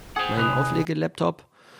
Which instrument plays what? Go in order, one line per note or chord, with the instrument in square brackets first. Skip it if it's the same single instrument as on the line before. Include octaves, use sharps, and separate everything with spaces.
[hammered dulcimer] G#4 [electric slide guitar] C5 F#5
[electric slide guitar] C3 D#4 [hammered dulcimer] B4 D#5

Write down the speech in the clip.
meinen Auflegelaptop.